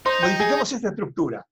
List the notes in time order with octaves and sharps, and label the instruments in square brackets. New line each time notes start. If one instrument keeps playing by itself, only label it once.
[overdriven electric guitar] D#4 [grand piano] C5 C6
[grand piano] G5 G6
G#4 G#5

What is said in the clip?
modifiquemos esta estructura.